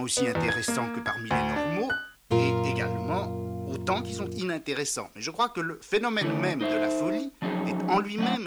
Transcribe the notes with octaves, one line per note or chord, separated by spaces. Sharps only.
B3
E2
G#6
A#3
G#6
D2
D4
F#6
F#2 A#2 F4 A#4
D3 E3 A3 C#4
D#4 C5 E5
F3 F#3 C#4 D#4 G#4
F#3 A3 B3 C#4 F#5